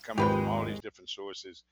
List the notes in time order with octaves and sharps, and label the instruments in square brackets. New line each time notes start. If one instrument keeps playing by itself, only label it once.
[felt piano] G#1 D#2 F3 [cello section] G#3 [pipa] G4 B4 G5